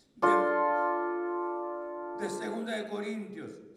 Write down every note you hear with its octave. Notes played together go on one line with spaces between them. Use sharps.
D4 F4 A4 C6